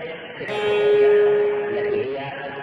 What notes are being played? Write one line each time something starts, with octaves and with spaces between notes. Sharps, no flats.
G#3